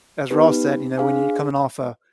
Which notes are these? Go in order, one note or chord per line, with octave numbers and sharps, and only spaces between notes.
B3 D#4 G4 B4
D4 G#4 C5 F5 G#5